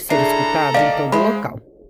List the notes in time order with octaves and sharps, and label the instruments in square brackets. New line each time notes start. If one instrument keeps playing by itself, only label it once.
[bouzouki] C#3 E4 [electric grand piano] D4 C7 [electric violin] A4 A#5
[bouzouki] D#3 G3 A#3 [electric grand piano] D5 [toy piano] F5
[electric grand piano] G#3 [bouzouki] C5 E5 [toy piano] B5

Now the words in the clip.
ser escutado em todo o local.